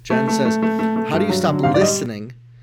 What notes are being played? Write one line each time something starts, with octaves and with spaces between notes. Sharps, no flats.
A3
A3
A3
A3
A3
A3
G2
F#3
D3
G#2 F5
D5
G3 D#5